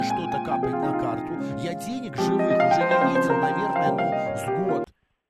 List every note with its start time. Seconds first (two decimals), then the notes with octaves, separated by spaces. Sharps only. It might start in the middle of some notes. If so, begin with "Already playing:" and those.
Already playing: A#2 G#3 C4 G5
0.10 G#5
0.32 G#5
0.51 C3 F3 C4 G5
0.63 G#4
0.73 F4
0.83 D#4
0.93 F4
1.36 C#3 G#3 C#4
2.18 F3 G#3 C4 G4
2.39 D#5
2.50 D#5
2.60 F5
2.71 G5
2.81 C5
2.91 C5
3.01 C#3 F3 C4 C5
3.15 C5
3.30 A#4
3.43 G5
3.76 F5
3.85 C3 G3 A#3 C#4 G5
3.98 F5
4.12 D#5
4.26 C#5
4.48 G4
4.69 D#3 A#3 C#4 F4